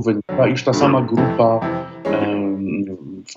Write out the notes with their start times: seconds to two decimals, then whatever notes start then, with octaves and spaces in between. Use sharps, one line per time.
0.29 F2 D3 F#3
0.73 G2 D3 F3 A3
1.17 F2 C3 E3 A3
1.61 F2 C3 E3
2.05 G2 E3 G#3 C#4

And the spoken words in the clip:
wynika, iż ta sama grupa w